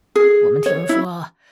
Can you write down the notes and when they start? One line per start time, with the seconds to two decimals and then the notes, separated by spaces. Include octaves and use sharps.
0.15 G#4
0.66 C#5
0.89 E4